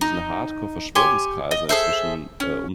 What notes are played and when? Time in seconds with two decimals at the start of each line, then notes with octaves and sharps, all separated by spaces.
0.01 D#4
0.95 G4 C#5 G#5 C6
1.51 D#5
1.69 G#4 A4 C5 E5
2.40 C#4